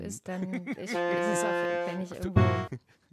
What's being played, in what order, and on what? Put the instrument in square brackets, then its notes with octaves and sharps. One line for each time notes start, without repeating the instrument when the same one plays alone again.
[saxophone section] F3
[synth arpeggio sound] G2 A#2 [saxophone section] A#3 E4 F#4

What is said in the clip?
ist, dann ich, ist es auch, wenn ich irgendwo